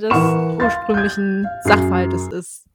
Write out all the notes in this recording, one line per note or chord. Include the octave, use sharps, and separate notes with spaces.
E3 A#4 F#5 C#6 E7
F5 C6 A6
G6 G#6
F5
F#2 G#4 C7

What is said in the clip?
des ursprünglichen Sachverhaltes ist.